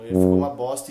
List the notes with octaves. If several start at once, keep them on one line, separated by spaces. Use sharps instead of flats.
F#2